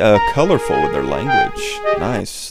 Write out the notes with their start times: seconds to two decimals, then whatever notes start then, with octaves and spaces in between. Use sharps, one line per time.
0.14 A#4 A#5
0.43 G#4
0.71 G#4 G#5
1.28 G5
1.84 G4 D#5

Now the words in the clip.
uh, colorful with their language. Nice.